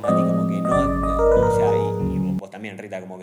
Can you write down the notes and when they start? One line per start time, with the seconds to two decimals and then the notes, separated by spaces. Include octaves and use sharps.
0.04 D5
0.08 A2 F3 G#3 C4 D#5
0.65 D#5
0.72 G#1 F#2 C#3 D5
1.03 D#5
1.19 A#4
1.32 G#2 F3 A#3 B4
1.43 A#4
1.67 G#4
1.99 D2 C#3 F#3